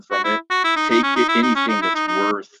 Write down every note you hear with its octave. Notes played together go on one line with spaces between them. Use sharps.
F#4
E4
F#4
E4
D#4
D#4
C#4
D#4
E4
D#4
C#4
D#4
E4
D#4
D#4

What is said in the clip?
from it. Take it, anything that's worth